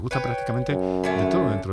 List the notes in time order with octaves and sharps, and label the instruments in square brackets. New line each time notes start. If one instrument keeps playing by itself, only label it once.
[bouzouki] B4 C#5 G5
[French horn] F#2
[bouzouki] D3 A3 C#4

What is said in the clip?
gusta prácticamente de todo dentro